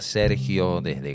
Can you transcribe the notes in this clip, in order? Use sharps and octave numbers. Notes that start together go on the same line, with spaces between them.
C3 G3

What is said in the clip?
Sergio desde